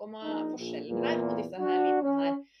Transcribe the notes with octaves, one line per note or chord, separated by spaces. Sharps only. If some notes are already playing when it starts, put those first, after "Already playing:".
A#1 D#4
A#1
E2 A#2
D4 F#4
C#4